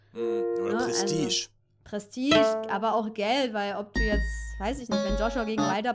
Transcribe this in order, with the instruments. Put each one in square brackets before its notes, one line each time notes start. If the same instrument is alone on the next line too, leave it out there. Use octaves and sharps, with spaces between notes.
[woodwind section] F4 A#4
[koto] A3 E5
[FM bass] G#1 [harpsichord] A#5
[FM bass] A1
[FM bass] G#3 [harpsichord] C#4
[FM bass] F#1
[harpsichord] C#3 A3 [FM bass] D4